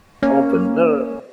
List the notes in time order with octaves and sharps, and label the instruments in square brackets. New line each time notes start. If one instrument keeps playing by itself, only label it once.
[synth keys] A#3 C#4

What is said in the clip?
Oh bener,